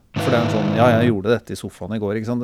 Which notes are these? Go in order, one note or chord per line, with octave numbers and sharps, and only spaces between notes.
G#2 D#3 D4 E4 B4 F5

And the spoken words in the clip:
For det er en sånn Ja, jeg gjorde dette i sofaen i går.